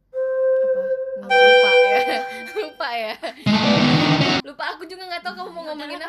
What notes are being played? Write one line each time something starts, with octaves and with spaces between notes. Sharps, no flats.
C5
B4 G5
G#3 A3
B3 D5
D#3 B3
D3 D#3
C#4 F#4